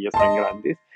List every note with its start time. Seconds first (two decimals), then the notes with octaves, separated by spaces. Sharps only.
0.14 A5
0.17 C6
0.20 D#5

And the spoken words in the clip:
ya están grandes,